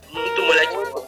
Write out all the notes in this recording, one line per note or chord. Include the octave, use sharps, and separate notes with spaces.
A#4